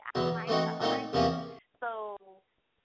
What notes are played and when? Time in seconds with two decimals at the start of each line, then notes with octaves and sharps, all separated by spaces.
0.15 E2 B2 F#3
0.47 E3 A3 C4 D#4 F#4
0.80 A#2 F#3 A3 C4 D#4
1.13 E2 C3 F3 A#3 C#4